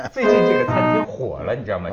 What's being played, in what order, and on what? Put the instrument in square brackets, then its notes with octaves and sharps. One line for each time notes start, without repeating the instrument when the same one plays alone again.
[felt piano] G#3 B3 D#5 [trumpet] C5
[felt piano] B1 [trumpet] D#4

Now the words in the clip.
最近这个餐厅火了，你知道吗？